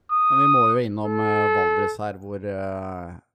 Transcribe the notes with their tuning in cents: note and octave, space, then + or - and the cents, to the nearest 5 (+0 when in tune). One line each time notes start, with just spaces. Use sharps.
D#6 -5
A4 -30